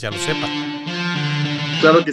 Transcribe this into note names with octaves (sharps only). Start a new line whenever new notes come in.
F3
D3
F3
D3
D3
D3
E3
G3
F3